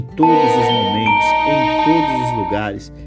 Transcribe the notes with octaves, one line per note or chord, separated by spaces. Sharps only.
B3 D#4 A#4 A5
G7
D#4 A#5 D7
A5